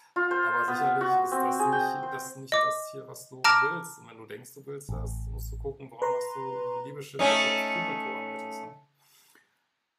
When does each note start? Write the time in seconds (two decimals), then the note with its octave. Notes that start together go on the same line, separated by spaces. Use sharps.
0.16 F4
0.31 C5
0.68 B3
1.01 F#4
1.32 C4
1.59 G#4
1.72 G5
2.03 C5
2.52 D#5 D6
3.44 A5 A#5 D6 F6 A#6 D7
4.89 A1
6.02 B4 A#5 C6
7.19 A3 C#4 D#4